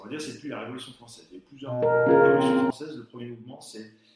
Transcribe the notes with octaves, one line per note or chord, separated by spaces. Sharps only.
B2
A#4
C#3 C#4 F4 A#4
C4